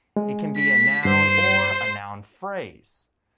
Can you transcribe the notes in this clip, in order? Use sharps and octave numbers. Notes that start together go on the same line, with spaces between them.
G#3
B6
G2 C5 C7